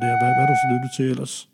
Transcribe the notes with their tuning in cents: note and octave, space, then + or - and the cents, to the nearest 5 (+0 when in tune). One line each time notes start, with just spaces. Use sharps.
F#5 +10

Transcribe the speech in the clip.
der? Hvad, hvad har du så lyttet til ellers?